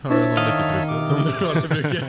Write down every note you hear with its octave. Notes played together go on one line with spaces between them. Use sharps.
D4 E4 C5 C#5 E5 A5
D#3 D#5 F5
C3 D6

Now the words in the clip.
Har du sånn lykketruse som du alltid bruker?